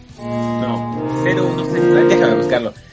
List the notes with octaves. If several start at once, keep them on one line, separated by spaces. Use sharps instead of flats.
A#2 G#3
C3 D#3 A#3
D3 F3 A#3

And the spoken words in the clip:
No, 01C Strife, déjame buscarlo.